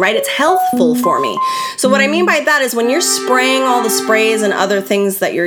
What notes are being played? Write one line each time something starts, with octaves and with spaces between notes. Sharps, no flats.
C#5
F#5
B3
C6
C6
G#3
C4 G4 A4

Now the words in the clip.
right it's healthful for me so what i mean by that is when you're spraying all the sprays and other things that you're